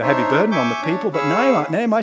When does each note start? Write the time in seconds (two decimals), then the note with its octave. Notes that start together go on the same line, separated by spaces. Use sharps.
0.02 D4 D#4 C5 C#5 E5
0.51 E5 G#5 C#6 D6 G6
0.83 D4 C#5
1.14 G#4 C#5 F5 B5 C#6 E6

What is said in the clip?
a heavy burden on the people. But Nehemiah, Nehemiah